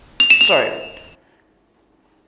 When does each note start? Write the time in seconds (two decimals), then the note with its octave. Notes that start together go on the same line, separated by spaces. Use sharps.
0.20 F7
0.30 E7
0.41 F7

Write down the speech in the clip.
Sorry.